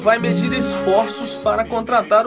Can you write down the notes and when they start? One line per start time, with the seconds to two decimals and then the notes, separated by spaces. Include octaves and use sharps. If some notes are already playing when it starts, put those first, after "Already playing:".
0.19 F3 F#3 C#4 G#4
0.58 G3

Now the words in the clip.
vai medir esforços para contratar